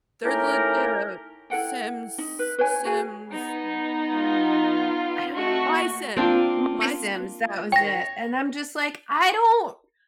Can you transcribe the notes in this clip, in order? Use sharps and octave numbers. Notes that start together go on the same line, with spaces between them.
A3 C#4 D#4 E4 G4 A#4
E4 A4 F#5 G5
D#4
B4
B4 C#5 G#5
F#4 G#4 G#5
B3 D#4
F4
A3 F#4 D#5 C#6
A#3 C4 D4 F4
C#5 G5 A#6